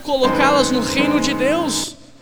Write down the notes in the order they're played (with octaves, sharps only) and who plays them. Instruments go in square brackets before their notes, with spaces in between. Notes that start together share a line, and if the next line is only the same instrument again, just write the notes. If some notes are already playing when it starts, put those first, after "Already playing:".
[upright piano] F#2 D#3 G#3 C4 C5
B4
C5
F#2 D#3 G#3 C4